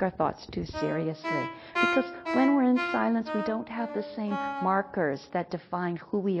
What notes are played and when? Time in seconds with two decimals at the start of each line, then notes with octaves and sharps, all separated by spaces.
0.74 D#4
1.25 E4
1.75 F4
2.26 E4
2.76 F4
3.26 D#4
3.77 D4
4.28 C#4